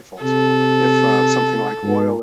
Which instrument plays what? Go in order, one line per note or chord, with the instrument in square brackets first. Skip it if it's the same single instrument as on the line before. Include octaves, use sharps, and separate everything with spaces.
[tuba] C3 [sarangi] A4
[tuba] G#2